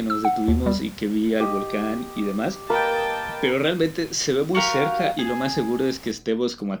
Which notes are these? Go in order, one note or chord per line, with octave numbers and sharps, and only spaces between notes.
E6
F#5
D#2
G3
G4 D#5
A#3 A#4 B4 D#5 G5 A5
F#4 G4 A#4 F5
G#4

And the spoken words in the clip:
nos detuvimos y que vi al volcán y demás, pero realmente se ve muy cerca y lo más seguro es que estemos como a